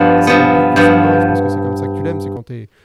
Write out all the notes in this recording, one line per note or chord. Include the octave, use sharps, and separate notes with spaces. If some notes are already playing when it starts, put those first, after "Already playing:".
Already playing: G2 F3 B3
G2 F3 B3
G2 F3 B3